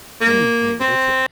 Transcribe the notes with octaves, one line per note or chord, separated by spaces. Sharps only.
A#3
C4